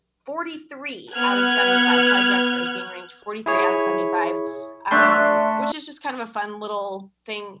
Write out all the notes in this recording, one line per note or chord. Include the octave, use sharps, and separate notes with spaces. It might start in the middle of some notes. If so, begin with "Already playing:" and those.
B3 F6 F#6 G#6
E4 G#4 C#5
A3 D4 D5 E5 C6